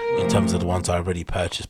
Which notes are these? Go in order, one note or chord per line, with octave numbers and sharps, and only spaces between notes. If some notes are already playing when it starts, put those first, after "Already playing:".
Already playing: A#4
C3 F3 A3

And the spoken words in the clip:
in terms of the ones I already purchased.